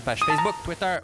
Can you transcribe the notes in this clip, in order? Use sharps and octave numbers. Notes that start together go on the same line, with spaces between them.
D#6
A5
A#5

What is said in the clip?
page Facebook, Twitter